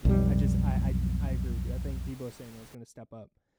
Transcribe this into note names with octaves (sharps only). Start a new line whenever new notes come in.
B1 F2 G3